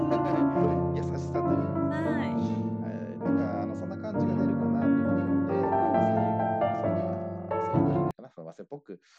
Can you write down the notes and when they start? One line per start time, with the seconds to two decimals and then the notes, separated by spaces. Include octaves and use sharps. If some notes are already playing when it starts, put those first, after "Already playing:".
Already playing: E2 C#3 E3 D4 F4
0.10 D4 F4
0.33 C#4 E4
0.55 F2 C#3 F3 D4 F4
1.34 F4
1.45 G2 D3 F3 C#4 E4
1.75 C#4 E4
2.05 A#3 D4
2.35 A2 F3
3.21 A#3
3.25 G2 E3 C#4
4.14 G2 D3 F3 A#3
4.36 C#4
4.60 A#3
4.82 C#4
5.05 G2 F3 C#4
5.27 C#4
5.49 G4 A#4
5.63 A5
5.72 E5 G5
5.94 A2 F3 E5 G5
6.17 F5 A5
6.39 E5 G5
6.61 D5 F5
6.84 G2 F3 C#5 E5
7.51 A4 C#5
7.73 E2 D3 F3 C#4 E4
7.95 F4